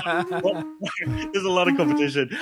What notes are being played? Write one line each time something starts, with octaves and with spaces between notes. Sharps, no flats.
F4
F#4
D#4
D#4
C#4
D4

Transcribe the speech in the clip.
Well, there's a lot of competition.